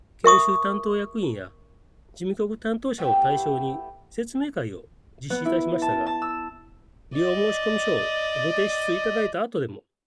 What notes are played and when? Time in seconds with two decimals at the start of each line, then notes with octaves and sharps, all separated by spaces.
0.24 A#4 E5 C#6 D#6
2.98 A3 B3 E4 G4
5.30 B3
5.45 E4
5.82 A5
6.06 A5
6.22 E6
7.16 D5 D#5